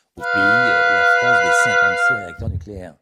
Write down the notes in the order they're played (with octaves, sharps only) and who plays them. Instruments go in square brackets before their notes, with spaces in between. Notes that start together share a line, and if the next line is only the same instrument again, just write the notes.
[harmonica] B4 F5